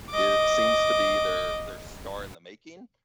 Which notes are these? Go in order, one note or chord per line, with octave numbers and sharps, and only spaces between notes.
D#5 D6